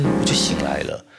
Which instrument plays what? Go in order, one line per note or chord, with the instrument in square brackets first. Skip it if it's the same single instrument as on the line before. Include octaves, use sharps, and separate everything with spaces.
[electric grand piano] D#2 D#3 F3 G3 G#3 C#4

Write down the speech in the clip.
我就醒来了。